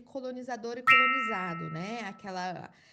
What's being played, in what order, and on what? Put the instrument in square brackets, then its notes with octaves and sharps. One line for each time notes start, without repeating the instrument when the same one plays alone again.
[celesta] E6 A#6 C7 D7 E7 F7